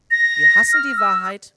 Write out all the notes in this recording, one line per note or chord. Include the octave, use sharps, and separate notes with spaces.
A#6
F6
E6